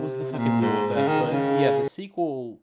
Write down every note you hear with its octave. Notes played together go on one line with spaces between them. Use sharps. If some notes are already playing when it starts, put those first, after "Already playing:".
Already playing: C3
C3
A#2
G#2
C#3
D#3
C#3